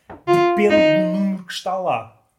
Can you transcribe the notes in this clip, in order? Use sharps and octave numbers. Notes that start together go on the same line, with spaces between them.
F4
D#4